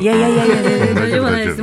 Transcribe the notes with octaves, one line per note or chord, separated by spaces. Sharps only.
F2
G#4
B3
B3
A#3